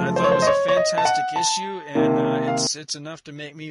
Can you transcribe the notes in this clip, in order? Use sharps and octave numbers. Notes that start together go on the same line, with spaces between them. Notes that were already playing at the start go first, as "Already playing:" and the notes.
Already playing: F#2 C#3 F3 A3
C5
C#5
C5
D#5
C#5
C#5
D#5
A5
F#5
A5
C3 D#3 A#3
F5